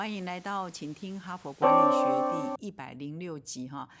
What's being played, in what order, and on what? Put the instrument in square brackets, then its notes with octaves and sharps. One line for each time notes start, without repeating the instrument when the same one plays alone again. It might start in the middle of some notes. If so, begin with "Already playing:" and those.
[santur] C4 D4 C#5 D5